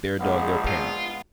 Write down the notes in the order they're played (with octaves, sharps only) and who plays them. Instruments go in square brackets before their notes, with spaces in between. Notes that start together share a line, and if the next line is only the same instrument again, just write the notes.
[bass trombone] A#1 [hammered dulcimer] G#3 B3 F5
[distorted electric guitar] F4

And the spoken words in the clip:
their dog, they'll panic.